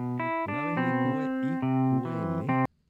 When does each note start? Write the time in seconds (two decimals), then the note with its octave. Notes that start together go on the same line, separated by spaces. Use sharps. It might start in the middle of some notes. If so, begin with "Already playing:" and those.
Already playing: B2
0.20 E4
0.48 D4
0.77 B2 C4
1.62 C3
2.05 E3
2.49 C3 C4